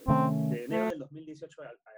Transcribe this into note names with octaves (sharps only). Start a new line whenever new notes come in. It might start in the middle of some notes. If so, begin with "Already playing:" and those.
C3 D#3 A3 C4 C#4
A3